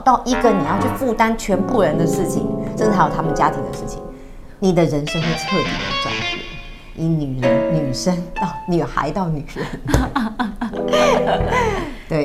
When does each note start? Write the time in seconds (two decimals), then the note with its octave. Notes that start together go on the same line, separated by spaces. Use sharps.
0.31 F2
0.43 C#4
0.64 G#2
0.78 G2 A4 C#6
1.52 A#2 F3 F#3 C4 C#4 F#4
1.92 C#3 E3 F3 G3 G#3 C4
2.34 A3
2.77 E3 F3 C4 F#4 B4 C#5
3.24 C4 G#4 C#5 F#5
5.08 E5
5.22 D#2
5.35 G5
5.48 C5
5.65 F2
5.79 G2
5.91 C#5
6.08 A2
6.22 F4
7.43 A#3 E4 C#5 D#5 A#5
8.36 A5
10.72 E2 G3 B3
11.40 D#1